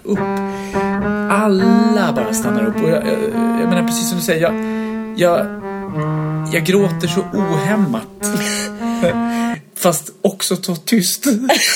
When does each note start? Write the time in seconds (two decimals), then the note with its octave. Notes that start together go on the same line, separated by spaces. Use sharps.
0.15 G3
0.73 G3
1.01 G#3
1.59 A#3
2.17 A3
2.45 G#3
2.74 A3
3.03 A3
3.32 A#3
4.47 A3
5.33 G#3
5.62 G3
5.91 D#3
6.77 E3
7.06 F3
7.35 G3
8.21 G#3
8.79 A#3
9.07 A#3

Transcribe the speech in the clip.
upp. Alla bara stannar upp och jag, jag, jag menar precis som du säger, jag, jag, jag gråter så ohämmat. Fast också så tyst.